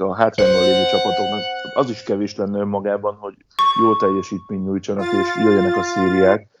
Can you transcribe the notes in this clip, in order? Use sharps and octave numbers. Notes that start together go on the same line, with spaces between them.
C5 F#5
C#6
F4 A6